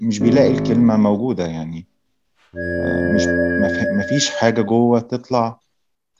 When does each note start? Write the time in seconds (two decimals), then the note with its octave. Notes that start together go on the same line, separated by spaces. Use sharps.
0.20 G#1
2.55 F2 D5 G#6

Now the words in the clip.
مش بيلاقي الكلمة موجودة يعني آه، مش ما فيش حاجة جوه تطلع